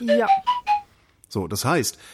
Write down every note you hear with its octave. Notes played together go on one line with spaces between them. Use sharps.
D5
G5
B5
G#5